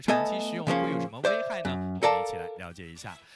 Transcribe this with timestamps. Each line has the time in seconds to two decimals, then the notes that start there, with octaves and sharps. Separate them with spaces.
0.08 A3 B3 A4 D#5 G#5
0.67 C#3 F3 A#3 C#4
1.25 C5 D5 E5
1.65 F#2
2.03 A4 A#4 D5 F5 A5